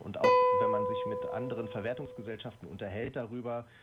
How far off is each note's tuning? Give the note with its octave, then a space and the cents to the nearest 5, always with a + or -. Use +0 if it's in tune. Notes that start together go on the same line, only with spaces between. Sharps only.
B4 +25